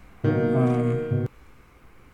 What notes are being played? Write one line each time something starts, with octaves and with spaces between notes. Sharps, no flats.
B2 D#3 F#3 A#3
B2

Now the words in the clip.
um,